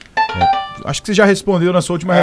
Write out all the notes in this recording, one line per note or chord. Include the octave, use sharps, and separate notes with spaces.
A5
A#4
G5
D5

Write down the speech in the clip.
É, acho que você já respondeu na sua última É.